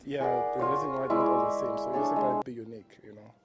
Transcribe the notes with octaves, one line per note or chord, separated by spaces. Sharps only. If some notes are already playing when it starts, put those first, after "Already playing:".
G#4 A#4 D5 F#5
F4 C#5
G#3 E4 D5 C#6
D4 G#4 A4 C#5
G#3